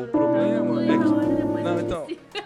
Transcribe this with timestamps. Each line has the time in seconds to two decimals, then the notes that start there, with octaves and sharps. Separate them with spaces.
0.14 B2 D4 E4
0.35 G#3 B3
0.57 B2
0.78 G#3 B3
0.89 E4
0.99 A2 C#4 D#4
1.09 D4
1.20 F3 A#3 C#4
1.30 C#4
1.42 A2 D4
1.63 F3 A#3